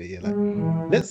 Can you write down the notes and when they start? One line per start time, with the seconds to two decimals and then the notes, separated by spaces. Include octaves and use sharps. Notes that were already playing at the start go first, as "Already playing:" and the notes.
0.23 G#3
0.55 E3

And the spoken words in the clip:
it here. Like, let's